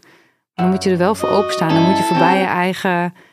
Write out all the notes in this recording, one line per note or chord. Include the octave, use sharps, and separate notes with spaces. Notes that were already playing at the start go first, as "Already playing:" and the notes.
F#2 E5 F#5
F#4 D#5
G2 C#4 D#4 E4 A4
C4 C#4 G4 G5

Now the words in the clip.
Maar dan moet je er wel voor openstaan. Dan moet je voorbij je eigen